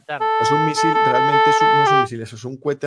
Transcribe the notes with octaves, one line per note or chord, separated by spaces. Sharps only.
A4
A4
A4
A4
A4
A4
G4